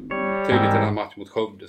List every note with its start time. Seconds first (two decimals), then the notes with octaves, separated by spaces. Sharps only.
0.11 G3 C#5
0.52 G#2 E3 G#3 C4 A#4 G5 E6